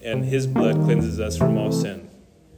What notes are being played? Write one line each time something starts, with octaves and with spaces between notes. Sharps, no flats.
C3
D#3 G3 A#3
E2
C3 E3 A3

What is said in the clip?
and His blood cleanses us from all sin.